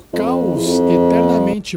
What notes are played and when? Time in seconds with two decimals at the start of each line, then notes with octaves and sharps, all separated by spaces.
0.13 F2
0.56 E2
0.66 F2